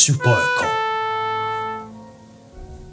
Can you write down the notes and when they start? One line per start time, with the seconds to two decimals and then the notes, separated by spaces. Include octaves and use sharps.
0.22 B4
0.63 A4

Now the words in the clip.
suis pas un con.